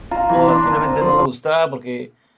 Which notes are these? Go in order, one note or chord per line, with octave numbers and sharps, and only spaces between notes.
F4 A#5
E3 A#5
C6
D4
A#5
A#3 A5
C4 A#5
F3 C6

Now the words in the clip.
o simplemente no me gustaba, porque